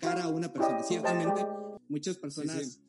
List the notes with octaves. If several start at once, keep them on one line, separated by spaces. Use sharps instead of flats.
E4 F#4 F5
C#4 E4 G4 D5 D#5
A3
G4 C5 D#5 A5
G#3 G4 D5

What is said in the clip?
cara a una persona. Ciertamente, muchas personas Sí, sí.